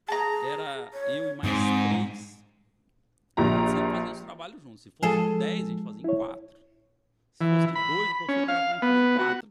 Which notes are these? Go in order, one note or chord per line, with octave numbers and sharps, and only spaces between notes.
G#4 A5 A#5
C#5
G#2 C4
A#1 A#2 F3 G4 A#5
F3 G#3 G#4 A4
E4 C#5
E3
B5
C#4
F5
B3
F#4